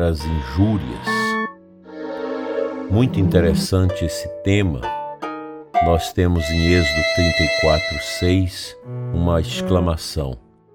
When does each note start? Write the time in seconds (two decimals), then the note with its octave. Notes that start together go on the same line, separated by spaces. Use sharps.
0.19 B1 A#4
1.07 A3 A5 C#6
1.80 C4 D#4 A4 A#4 C#5
2.91 F2 E3 G3
3.89 D5
4.83 B4 D5 A5
5.22 D#4 A#4 G#5
5.74 G4 F5 F#5
6.40 E5 B6 C7
8.84 B2
9.55 F#3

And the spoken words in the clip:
as injúrias. Muito interessante esse tema. Nós temos em Êxodo 34, 6 uma exclamação: